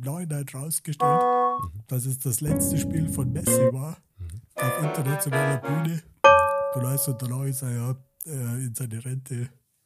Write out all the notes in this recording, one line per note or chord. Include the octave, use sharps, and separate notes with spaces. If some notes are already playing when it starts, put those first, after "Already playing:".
B3 C#6
E1 G2 C#4
A#2 C4 C5
F3 B3 C4 D5 D#5
D#3 E3 F#3 A3 D4 F4
G3
A#3 B3 D4 E4 G#4 A#4
A#2 C#4
C#5 A5 D6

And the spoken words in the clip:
Nachhinein rausgestellt, mhm. dass es das letzte Spiel von Messi war, mhm. auf internationaler Bühne. Mhm. Und also danach ist er ja äh, in seine Rente